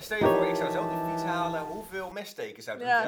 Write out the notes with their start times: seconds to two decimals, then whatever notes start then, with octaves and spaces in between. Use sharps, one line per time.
0.21 E3 F3 D#4 G4 A#4 C#5 A5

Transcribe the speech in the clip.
stel je voor, ik zou zelf die fiets halen. Hoeveel messteken zou ik Ja.